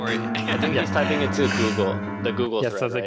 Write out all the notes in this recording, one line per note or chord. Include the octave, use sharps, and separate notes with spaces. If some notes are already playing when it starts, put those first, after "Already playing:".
Already playing: A2
A#2
A#2
A2
G2
F#2
G2
F#2
F#2
F#2
G2
G#2
G2
G#2
G2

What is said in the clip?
Or, I think Yeah. he's typing it to Google, the Google Yeah, thread, so the right?